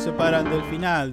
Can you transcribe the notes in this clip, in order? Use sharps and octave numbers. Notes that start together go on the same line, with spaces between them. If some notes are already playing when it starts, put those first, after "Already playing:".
Already playing: A#3 D4
C3 D#3 F#3
D2